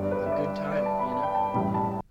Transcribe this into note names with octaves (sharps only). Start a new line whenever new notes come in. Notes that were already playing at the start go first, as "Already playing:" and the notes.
Already playing: G1 G2 G3 D5
B4
E5
D5
D5
A5
B5
A5
G5
A5
A1 A2 G3 B5
A5